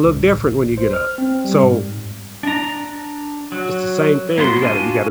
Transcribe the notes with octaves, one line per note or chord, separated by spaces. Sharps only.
C#2
A1
C5
F6
C4
G3
G#2
D4 A#5
F#3
A#3 B3 F#4 C6
D4 F4 F#4 G#5